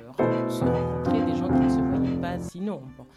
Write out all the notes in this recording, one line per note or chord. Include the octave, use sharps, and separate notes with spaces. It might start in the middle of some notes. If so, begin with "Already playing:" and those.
B2 A3 E4 A4 C5
E2 B2 B3
G2 F3 C4
D2 C3 F3 C4
F1 F2 C3